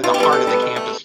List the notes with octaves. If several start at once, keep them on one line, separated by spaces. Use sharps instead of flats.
B2 F4
G4
G3 B3 A4
B2 A4
G3 B3
B2
A3